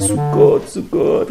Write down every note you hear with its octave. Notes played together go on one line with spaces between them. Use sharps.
G2
G#2
D3